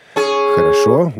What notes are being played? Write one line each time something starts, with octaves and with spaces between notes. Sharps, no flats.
C#4 G#4